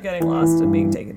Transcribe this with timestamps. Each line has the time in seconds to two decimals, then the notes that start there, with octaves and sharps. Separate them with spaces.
0.20 E3
0.41 E3
0.63 G2